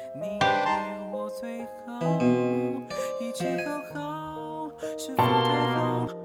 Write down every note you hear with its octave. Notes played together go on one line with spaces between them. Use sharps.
D4 G4 B4 C5
A5 A#5 C6
E3
B2
D5
F3
G#5
B2 A#3 A5 C6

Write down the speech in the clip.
你对我最好，一切好好，是否太好，